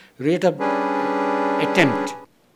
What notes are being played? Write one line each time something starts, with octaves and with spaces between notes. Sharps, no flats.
G3 C#4 D4 G#4 B4